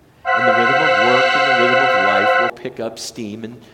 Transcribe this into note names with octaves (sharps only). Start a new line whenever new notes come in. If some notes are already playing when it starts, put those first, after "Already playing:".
C5 F5 F#5 E6 F#6 B6